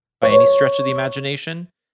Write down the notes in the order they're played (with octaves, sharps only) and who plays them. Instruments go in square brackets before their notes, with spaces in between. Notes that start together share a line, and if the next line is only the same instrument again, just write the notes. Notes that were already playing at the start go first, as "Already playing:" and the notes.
[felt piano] C#5